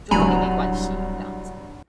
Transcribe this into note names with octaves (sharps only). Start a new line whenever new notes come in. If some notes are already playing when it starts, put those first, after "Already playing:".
D1 C2 G2 F#3 G#5 A#5 B5